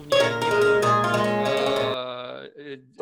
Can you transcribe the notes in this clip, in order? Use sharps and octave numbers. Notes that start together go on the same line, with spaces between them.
C#5
A#2 A#4
A#4
G#3
A#4
A#2 G#4
F4
G#3
C#4
G#3 C#4
A#3
C#4
A#2